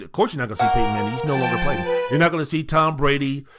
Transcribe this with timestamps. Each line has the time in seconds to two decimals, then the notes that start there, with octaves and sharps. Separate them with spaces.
0.59 A#3 F#4 A#4 F#5
1.31 F3 G5 A5
1.85 B4